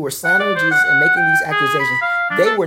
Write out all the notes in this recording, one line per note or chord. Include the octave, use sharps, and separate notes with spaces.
F#5
D5
C5
F#5
F#5
G5
G#4
B5
F5
D4
A4